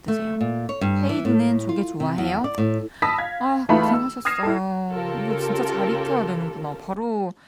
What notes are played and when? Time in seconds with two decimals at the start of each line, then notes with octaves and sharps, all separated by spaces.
0.08 A3
0.41 A#2
0.69 C#5
0.81 G2
1.09 E3
1.25 A2
1.69 F4
2.00 C3
2.18 E2
2.44 D5
2.58 A2
3.02 A5 B5 D#6 E6 A#6 B6
3.18 F5 G#6
3.68 C#2 E3 A3 D#4 F4 B5
3.93 E6
4.25 D#6 F6 G#6 A#6 C7 E7
4.43 E4 A4
4.92 C#3 F4 G4 A4 A#4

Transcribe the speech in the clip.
드세요. 헤이디는 조개 좋아해요? 아, 고생하셨어요. 이거 진짜 잘 익혀야 되는구나. 바로